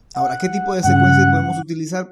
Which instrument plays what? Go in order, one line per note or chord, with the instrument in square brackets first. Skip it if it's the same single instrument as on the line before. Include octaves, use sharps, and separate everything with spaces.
[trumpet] F#5
[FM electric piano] G2 C#3 [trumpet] F#5